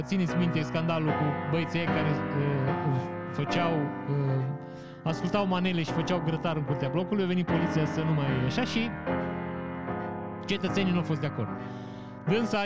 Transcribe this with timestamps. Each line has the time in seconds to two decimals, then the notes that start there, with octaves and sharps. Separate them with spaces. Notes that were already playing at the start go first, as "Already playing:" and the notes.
Already playing: B1 B2 B3
0.28 B1 B2 B3 D#4 B4
1.07 G2 F3 B3 F4 G#4
1.87 G#1 G2 D#3 G3 B3
2.67 G#2 F3 C4
3.47 C3 G3 B3 D4 F4
4.27 D3 F3 C4
5.07 B1 B2 G#3 D4 G4
5.88 D2 C3 F3 B3 D4
6.68 C3 F3 C4
7.47 G1 F2 D#3 G#3 D4
8.27 D#2 D#3 G3
9.07 F2 C3 F3 G#3 C4
9.87 G#2 F3 G#3 B3
10.66 G#1 G#2 D#3 G3 C4
11.47 B2 G3 D4
12.26 B2 G3 B3 D#4 G#4